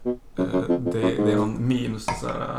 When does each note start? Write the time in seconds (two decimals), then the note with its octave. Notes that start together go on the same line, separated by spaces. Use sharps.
0.05 B2
0.38 F#2
0.53 F#2
0.69 F2
0.86 F2
1.02 F#2
1.18 G#2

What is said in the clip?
Eh, Det, det är någon meme så så här